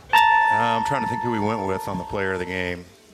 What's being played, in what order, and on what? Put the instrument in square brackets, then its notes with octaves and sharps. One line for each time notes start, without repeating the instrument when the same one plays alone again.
[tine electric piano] A5 A#5 A6